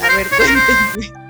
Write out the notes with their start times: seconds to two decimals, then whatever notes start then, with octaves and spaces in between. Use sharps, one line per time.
0.03 A#4
0.09 C5
0.32 C#5
0.40 C5
0.47 A#4
0.55 C5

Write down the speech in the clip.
A ver, cuéntenme.